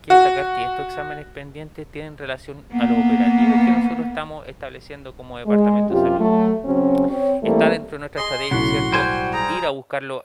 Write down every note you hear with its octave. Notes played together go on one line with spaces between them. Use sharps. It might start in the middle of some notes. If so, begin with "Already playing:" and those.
F#4
A#3 B3
G#3
F#2 C3 F4 G4
F#3 A3
C#3 F#3 C4 C#4
C4 C#5
E3 G3 A3 A#3 C4
G#4 D#5 C6
B1 A2 C#3 F#4 F#5
G3 C5 G#5
G#4 A#5